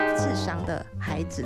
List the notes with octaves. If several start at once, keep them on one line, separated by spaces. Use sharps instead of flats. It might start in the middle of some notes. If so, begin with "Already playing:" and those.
Already playing: G#3 D#4 G4